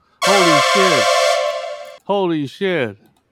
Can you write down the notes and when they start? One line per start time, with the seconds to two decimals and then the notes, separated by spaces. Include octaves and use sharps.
0.22 C5 D5 E5 F5 C6 C#6